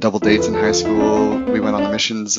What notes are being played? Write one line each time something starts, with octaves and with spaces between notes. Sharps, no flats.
F2 D3 F3 E4
B4
A4
F4
E4
C4
D4
C4
C4
B3
C4
D4